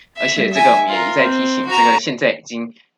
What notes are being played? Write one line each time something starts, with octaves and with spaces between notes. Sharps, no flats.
E5
E5 G#5
F4 A#4
C4
F#4 A#5